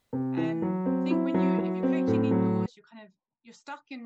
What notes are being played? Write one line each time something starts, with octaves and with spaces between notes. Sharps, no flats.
C3
E3
F#3
C4
E4
F#3
F#3
C4
A2
F#3